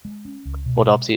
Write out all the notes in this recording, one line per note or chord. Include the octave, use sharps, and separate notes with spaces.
G#3
C#4
C#2
B2
G#3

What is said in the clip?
Oder ob sie